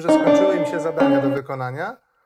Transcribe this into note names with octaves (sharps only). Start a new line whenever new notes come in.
D#4
D4
C#4